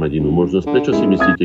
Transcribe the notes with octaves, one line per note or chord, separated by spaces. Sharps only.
C#2
D3
F1 G#3 E4
F2 E5 D#6 G#6